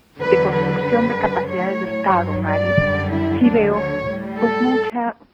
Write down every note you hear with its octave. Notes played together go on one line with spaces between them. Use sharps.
E2 D3 F#3 B4
B4
F#2 D3 G3
A2 F#3 C#5
G2 F#3
D5
F#2 D3 G3
E4
D2 D3 F#3 D4
C#5
A2 G3
A4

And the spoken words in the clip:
de construcción de capacidades de Estado, Mario, sí veo pues mucha